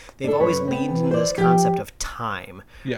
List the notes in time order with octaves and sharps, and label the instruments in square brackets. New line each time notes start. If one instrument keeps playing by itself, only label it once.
[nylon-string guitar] D4 A4
F#2 B4 C#5
B3 C4
[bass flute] E3
[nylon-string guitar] C5 D5
[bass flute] F3 [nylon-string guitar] G4 G5